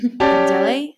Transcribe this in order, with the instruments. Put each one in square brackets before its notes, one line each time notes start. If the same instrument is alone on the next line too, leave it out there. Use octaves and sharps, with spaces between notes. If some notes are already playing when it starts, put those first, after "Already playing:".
[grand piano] C#4 G4 D5 A5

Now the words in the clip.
a tak ďalej.